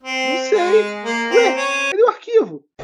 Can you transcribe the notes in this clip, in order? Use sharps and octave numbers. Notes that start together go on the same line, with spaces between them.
C4
G#3
A#3
C4
C#4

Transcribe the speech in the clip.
Não sei. Ué, cadê o arquivo?